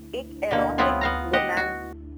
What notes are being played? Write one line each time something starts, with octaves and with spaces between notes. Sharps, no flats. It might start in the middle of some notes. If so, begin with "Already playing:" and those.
B2 D3 A#3
F#3 B3 C4 E4 F4 G#4
B3 F5 A#5
G4 D#5 F#5
F#4